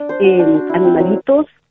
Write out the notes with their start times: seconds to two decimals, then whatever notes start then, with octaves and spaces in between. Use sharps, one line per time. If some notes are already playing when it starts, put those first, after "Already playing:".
Already playing: D4
0.09 C5
0.24 F#4
0.39 D4
0.54 D4
0.69 E4
0.84 C4
0.99 F#3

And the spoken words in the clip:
eh, animalitos